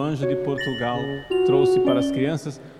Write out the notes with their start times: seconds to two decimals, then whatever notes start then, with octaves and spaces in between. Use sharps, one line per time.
0.23 F#4 C#5
0.58 A6 A#6 F#7
0.93 C#3
1.31 F4 F#4 F7
1.85 C#4 D5 G7